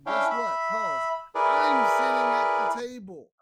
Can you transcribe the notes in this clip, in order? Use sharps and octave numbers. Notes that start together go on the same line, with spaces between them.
C#4 D4 E4 C#5 F5 G5
E5 B5
E4 G#4 A#4 B4 D5